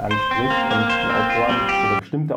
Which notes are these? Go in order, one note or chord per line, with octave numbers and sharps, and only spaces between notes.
C5
C4
A#3
A#3
C5
C4
F4
G3
G4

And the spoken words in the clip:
anspricht und die Autoren oder bestimmte